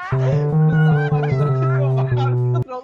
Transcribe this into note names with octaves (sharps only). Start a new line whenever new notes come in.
C3
D3
D#3
D#3
D3
D3
C3
D3
C3
B2